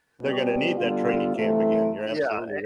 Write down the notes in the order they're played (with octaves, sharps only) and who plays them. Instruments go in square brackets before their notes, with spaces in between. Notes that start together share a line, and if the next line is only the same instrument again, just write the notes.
[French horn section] B2 G3 C4
D3 G3 B3 F4
C3 E3 A3 E4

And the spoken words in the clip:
they're going to need that training camp again. You're absolutely yeah, and, right.